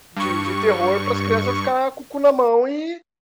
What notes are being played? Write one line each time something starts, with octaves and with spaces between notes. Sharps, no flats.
G2 C#6